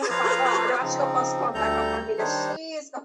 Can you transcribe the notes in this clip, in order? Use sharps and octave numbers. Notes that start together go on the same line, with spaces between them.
F3 F4 B4 C#5 F5 A#5
C#3 F3 C4 D#4
D2 G3 A3 A4 A#5 G6
D#3 G3 D4 D#4 C5 C#5